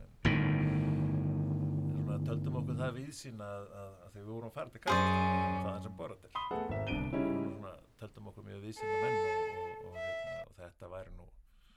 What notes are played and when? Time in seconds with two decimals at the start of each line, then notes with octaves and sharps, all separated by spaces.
0.25 G1 A2 D#3
4.87 F#2 C#4 G#4 C5 D5
6.35 B5 C6 D#6 G7
6.51 A3 B3 G#4 A4 F#5
6.69 G#1 E5
6.87 G1 C2 D4 D7 D#7 G7
7.13 C#3 G3 C#4 D#4 E4
8.78 A4
9.95 E5